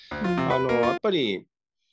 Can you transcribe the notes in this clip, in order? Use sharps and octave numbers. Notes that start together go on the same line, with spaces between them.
D2
F4
C3
B4
A#3
F4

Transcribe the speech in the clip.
うん。あの、やっぱり、